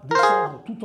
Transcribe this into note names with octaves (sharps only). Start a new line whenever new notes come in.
G#4 A#4 C5 F5